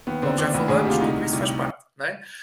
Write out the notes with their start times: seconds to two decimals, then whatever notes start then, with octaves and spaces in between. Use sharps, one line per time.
0.07 D#2 B3
0.22 D3 C4
0.38 D#2 D4
0.54 D2
0.68 D2 G#4
0.79 G4
0.85 C3 F4
1.01 C2 D#4
1.17 C2
1.33 C2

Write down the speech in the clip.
Como já falamos, tudo isso faz parte, não é?